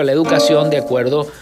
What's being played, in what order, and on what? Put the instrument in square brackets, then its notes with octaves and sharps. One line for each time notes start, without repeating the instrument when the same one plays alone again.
[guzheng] A#3 C#4 D4